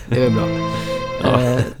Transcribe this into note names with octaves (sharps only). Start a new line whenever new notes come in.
A2 E3 C5
B2